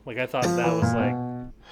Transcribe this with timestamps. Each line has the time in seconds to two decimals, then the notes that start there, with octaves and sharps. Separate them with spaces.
0.45 F3
0.64 E3
0.82 A#2
1.00 B2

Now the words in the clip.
Like I thought that was like,